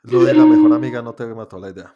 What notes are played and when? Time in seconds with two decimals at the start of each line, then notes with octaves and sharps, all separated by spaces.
0.12 F#4
0.19 F4
0.26 C#5
0.33 D#4